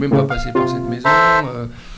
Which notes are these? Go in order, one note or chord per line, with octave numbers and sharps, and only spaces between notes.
A2 C#3
F5
C3 F4
A4 C5 E5 A#5